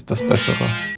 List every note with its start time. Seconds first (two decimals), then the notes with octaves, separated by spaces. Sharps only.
0.18 A#3 B4
0.36 F3 G#3